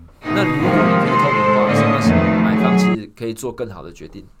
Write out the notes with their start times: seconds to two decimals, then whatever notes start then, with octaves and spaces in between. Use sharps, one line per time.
0.22 B2 D#4
0.59 G#2 C3 D#3 F3 G#3 A#3
1.03 G#3 A4 C5
1.65 A2 D3 D#3 A#3 C#4 D#5
2.01 F2 B2 D#3 A3 D#4
2.51 F#3 G#4